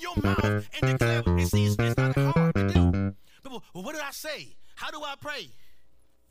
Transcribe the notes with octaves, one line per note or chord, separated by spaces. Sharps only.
G#2
G2
G2
G#2
C3
A#2
F2
G#2
A#2
C3
C#3
E3
G2
F2
G2